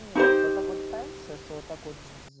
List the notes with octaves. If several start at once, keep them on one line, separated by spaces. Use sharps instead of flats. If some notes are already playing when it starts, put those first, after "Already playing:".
D#4 G4 C5